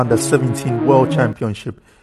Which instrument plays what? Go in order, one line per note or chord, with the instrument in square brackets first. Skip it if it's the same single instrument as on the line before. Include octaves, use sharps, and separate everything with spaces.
[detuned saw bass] D3
[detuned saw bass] C#3 [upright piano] E4
[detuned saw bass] D3 [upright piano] F4
[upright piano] D#4
[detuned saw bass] D#3 [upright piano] E4
[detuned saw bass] E3 [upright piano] D4
[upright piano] C#4
[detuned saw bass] D#3
[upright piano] C4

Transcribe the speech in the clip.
Under 17 World Championship,